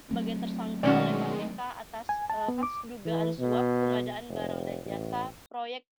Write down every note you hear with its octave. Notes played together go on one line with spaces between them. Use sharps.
F#3 A3 C4
B2 D#3 G#3 C#4 F#4 D5
G#5
A5
B3
D6
E3
B2
F1
A1